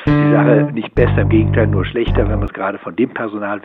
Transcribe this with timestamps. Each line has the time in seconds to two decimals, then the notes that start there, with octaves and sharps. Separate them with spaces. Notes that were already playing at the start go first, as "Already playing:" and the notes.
0.07 D3
0.97 G1
2.08 F#1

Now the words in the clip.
die Sache nicht besser, im Gegenteil nur schlechter, wenn man es gerade von dem Personal